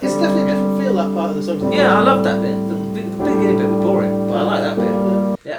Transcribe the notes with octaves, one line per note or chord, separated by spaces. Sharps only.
D3 G3 C4
A2 G3 C4
A2 G3 D4 G4
G3 A#3 F4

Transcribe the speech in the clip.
It's definitely a Yeah. different feel that part of the song. to the Yeah, I love that bit. The, big- the beginning bit was boring, but I like that bit. Yeah. Yeah.